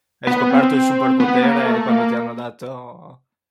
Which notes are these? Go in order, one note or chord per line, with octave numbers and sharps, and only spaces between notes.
B3
C4
B3
A#3
A3
A#3